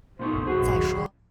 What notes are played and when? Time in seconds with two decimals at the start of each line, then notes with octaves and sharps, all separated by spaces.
0.19 A#2 B3 D#4 C5
0.33 F#1 C2
0.47 F#3 F#4 G#4
0.61 A#1 G2
0.75 D#2
0.90 D#1